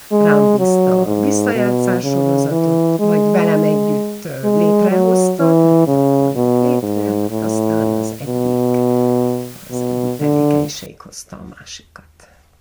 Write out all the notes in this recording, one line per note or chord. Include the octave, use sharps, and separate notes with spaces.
G#3
F#3
G#2
B2
C#3
E3
G#3
G#3
F#3
E3
C#3
B2
G#2
A2
B2
B2
D3